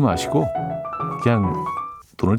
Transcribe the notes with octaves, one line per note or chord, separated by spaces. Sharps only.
C#2 B2 G#3 B3 F#5
E5
E5
E1 E2 C#3 F#5
E5
D6
E6
E1 E2 C#3 D6
C#6
D6
C#6
E2 D3 F#3 B5
B5
C#6
D6